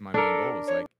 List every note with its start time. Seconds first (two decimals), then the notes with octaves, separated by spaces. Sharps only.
0.14 D4 A4 A#4
0.67 C#5